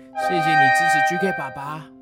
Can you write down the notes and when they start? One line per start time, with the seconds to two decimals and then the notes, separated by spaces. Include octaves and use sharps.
0.16 D#5 G5